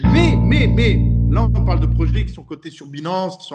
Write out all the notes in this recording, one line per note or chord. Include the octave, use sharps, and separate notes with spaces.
A#1 G2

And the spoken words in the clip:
Mais, mais, mais, là, on parle de projets qui sont cotés sur Binance, qui sont